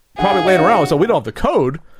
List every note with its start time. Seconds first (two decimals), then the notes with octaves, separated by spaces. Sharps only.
0.18 G#4 F#5
0.31 F5
0.45 F#4 D#5
0.57 C#5 F5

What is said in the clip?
Probably laying around. So we don't have the code,